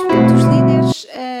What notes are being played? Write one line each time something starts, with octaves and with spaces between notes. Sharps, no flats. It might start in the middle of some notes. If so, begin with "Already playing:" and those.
Already playing: F#4
B2 A3 C4 E4 G4 C5
D3 G3 C4